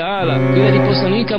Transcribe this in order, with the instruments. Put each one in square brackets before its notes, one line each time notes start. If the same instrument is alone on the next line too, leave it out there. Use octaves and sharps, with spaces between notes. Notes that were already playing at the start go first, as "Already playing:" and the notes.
[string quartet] C3 F#3 C#4